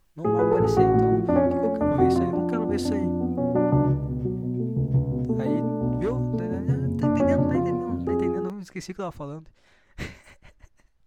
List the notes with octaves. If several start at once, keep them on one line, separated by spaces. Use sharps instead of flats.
A2 G#4
F3 B4
A4
A1 G#4
A1 F#4
A2
F3
F2 D4
C#4
F3
C#4
A3
F1 D4
F2 F#4
F3 F4
F3 D4
B3
F2
F2 D4
F3
B3
B2 C#4
F#3 D4
C#2 D4
C#2
B2
F#3
B2
A3
C#2
C#2
B2
A3
B2 D4
A3
B1
B1
B2
A3
F2
C#3
F#1
F#1 D4
F2 C#4
C#3 D4
F3 F4
B3
F2
F2 G#4
F3